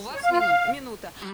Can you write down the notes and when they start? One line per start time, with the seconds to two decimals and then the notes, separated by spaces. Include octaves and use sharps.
0.15 C#5
0.23 F5
0.31 F4
0.40 F5